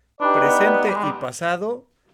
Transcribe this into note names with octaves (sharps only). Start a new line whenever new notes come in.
D4 D#4 G4 B4 D5
B3
B3
G3
G#3
G3